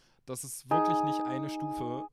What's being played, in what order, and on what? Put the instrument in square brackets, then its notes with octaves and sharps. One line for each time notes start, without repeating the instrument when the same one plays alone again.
[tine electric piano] D#4 [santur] G#4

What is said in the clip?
Das ist wirklich nicht eine Stufe.